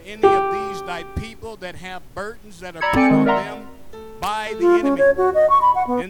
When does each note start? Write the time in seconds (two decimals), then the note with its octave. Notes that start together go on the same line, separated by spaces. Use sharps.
0.23 G4
2.81 D5 A#5 B5 E6 G#6 C#7
2.95 C4 A4 D5 G5 G#5 C#7
3.09 D#3 G#3 C4
3.26 A#4 D5 E5 F#5 A#5 C6
4.60 F4
4.82 C#4
4.98 C#5
5.17 F#4
5.35 D#5
5.50 C#6
5.62 B5
5.75 F#5
5.87 B3